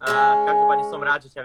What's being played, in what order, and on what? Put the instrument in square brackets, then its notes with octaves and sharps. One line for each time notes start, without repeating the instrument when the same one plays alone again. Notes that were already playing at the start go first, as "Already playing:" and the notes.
[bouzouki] G#3 C#4 G#4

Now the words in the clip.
každopádne som rád, že ťa